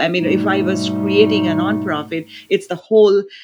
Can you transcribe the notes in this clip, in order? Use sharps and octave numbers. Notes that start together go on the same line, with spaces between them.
G#2 B2 G3 A3 D#4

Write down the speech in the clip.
I mean if i was creating a nonprofit it's the whole